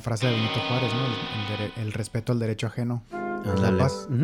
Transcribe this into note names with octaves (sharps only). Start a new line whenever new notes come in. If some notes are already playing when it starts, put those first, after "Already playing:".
F#2 D#3 B3 C4
C3 D#3 G#3 F4
G3 A4 B4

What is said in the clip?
frase de Benito Juárez, ¿no? El, respeto al derecho ajeno. La paz.